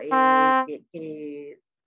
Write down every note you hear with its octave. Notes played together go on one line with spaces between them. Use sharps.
C4